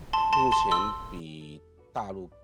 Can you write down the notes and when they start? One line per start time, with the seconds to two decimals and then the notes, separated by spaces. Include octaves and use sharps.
0.13 A5 C6
0.33 A5 C6
0.52 A5 C6
0.71 C6 E6